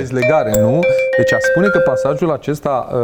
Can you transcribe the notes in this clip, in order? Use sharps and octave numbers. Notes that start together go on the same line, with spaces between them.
D#5 D7
C5
C5 D7
D7
C5 A#6
A#6
C5 G6
F6
C5 G6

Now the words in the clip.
dezlegare, nu? Deci a spune că pasajul acesta